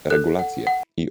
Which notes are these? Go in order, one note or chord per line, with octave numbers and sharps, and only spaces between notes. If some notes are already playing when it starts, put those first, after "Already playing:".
A4 F#6
F#5
F#5